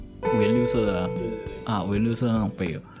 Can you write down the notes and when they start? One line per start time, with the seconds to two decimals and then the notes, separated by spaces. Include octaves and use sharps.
0.23 A4 B4